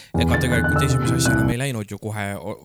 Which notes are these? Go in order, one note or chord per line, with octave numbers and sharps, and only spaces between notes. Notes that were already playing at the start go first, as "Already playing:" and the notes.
E2
D3 A6
E2 F#6
F#6
D3
E6
C3
E3
C2 F#6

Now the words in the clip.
ega tegelikult esimese asjana me ei läinud ju kohe